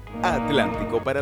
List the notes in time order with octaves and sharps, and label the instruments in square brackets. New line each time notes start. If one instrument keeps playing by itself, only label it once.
[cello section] A#2 A#3 D#4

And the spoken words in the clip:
Atlántico para